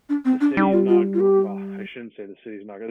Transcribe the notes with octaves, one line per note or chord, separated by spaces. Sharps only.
D4
C4
D4
G3 D#4
F4
F4
F4
G4